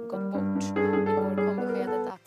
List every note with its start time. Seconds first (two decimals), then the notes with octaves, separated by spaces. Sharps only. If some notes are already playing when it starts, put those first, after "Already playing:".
Already playing: A#3
0.13 G3
0.34 G2
0.55 G2
0.76 G2 G#4
0.84 A4
0.93 G#4
0.96 G2
1.06 A4
1.17 G3
1.38 G3 G#4
1.58 B3
1.69 A#4
1.79 B3
1.87 A4